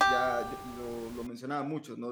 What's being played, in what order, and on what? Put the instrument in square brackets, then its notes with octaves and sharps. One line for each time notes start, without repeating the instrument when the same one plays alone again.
[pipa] G4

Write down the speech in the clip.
Ya lo, lo, mencionaba muchos, ¿no?